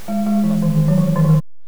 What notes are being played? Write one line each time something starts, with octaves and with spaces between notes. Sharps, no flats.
G#3
G#3
E3
D#3
F#3
E3
D#3
E3